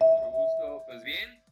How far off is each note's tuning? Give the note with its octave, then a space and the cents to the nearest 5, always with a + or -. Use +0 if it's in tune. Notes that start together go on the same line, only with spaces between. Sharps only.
E5 -25